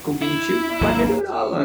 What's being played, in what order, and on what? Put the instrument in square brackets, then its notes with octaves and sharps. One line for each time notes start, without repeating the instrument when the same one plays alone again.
[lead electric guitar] E4
[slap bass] G#1 D2 F#3 [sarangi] A#3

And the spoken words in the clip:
cognitiva, vai melhorá-la,